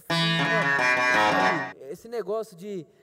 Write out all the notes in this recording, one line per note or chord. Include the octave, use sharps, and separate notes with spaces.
E3
C#3
E3
C#3
B2
B2
G#2
F#2
B2